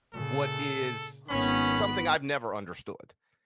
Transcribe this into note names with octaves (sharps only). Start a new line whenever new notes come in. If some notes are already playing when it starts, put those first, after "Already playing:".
A#2 C#3 A4
G#1 D#3 B3 C#4 B5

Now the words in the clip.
what is something I've never understood.